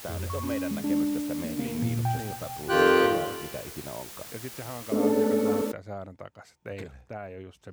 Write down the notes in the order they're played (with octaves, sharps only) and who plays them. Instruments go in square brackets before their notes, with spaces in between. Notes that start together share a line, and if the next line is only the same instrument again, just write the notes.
[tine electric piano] F2
C#6
C#4
G#3
D4
A#3
A#3
A#2
G5
[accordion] F2 D#3 F4 G4 G5 F#6
[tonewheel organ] G#3 A3 B3 C#4 D4 A4